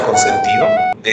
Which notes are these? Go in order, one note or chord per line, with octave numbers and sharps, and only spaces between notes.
F#5
G5
F#5
E5
F#5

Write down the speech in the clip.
con Sentido. De